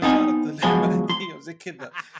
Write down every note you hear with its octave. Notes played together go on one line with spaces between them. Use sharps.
B3 C4 D#4 G#5
F3 F#3 G#3 B3 G#5 C6
C6